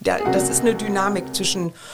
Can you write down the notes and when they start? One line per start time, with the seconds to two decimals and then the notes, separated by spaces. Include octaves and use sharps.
0.19 G#4
0.25 C#2 C3 F#3 A#3 F#4